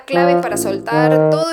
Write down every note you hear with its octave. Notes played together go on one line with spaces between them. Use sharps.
F3
A1
D#3